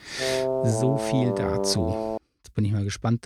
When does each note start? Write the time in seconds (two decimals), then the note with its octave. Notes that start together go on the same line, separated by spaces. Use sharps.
0.20 C3
0.72 A2
1.23 G2
1.74 A2